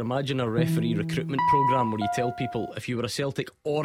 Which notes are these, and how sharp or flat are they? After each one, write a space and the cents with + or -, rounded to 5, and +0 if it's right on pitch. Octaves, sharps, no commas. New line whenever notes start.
E3 -20
B5 -15
F5 +15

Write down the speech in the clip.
Imagine a referee recruitment program where you tell people if you were a Celtic or